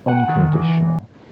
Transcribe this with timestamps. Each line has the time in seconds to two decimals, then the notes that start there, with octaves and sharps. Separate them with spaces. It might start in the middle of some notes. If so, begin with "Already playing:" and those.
0.07 F#5
0.28 D#3
0.53 E3